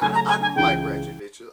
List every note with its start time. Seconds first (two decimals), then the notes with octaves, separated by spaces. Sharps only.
0.01 C#3 F#3 A3 C#4 G#5
0.15 A#5
0.29 G#5
0.42 G#5
0.56 C#2 C#3 E3 G#3 G5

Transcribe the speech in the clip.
I, I don't like ratchet bitches.